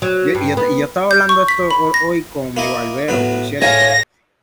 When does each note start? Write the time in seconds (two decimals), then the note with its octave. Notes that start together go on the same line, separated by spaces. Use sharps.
0.02 F#3
0.35 G2
0.57 B3
1.11 G6
1.29 C#6
1.48 B6
1.71 B5
1.94 A#6
2.57 A#3 E4 D#5
3.08 A2 F#3 B3
3.62 A2 C#5 F5 G#5 A#6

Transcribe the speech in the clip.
yo, yo, yo estaba hablando esto hoy con mi barbero, por cierto,